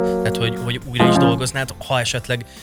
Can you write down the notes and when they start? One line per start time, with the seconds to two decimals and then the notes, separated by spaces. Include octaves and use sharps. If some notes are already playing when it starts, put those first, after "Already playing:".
Already playing: F#3 A#3
1.00 F3 G#3
1.15 C#3 F3